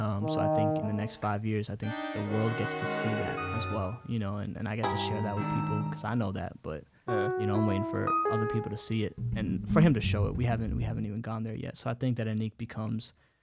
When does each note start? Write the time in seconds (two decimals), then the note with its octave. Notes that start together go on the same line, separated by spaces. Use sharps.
0.21 D#3
0.79 A3
1.83 D4 D#4 G5
2.28 D#3 C#4 F#4 C6
2.82 G#3 G#4 F6 A#6
3.38 F#2 A5 D#6 F6
4.83 G2 E4 G4 G#4 A#5
5.37 G#2 D#3 D4 E6
7.08 F#4
7.55 E4
8.07 D#6
8.25 G#4
9.18 A#1
9.32 F#3
9.47 G#1
9.69 G#2
9.83 E3
10.03 F#2
10.23 A1
10.35 F2
10.50 E2
10.66 C#2
10.79 D#3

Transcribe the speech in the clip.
um, so i think in the next five years i think the world gets to see that as well you know and, and i get to share that with people because i know that but Yeah. you know i'm waiting for other people to see it and for him to show it we haven't we haven't even gone there yet so i think that anik becomes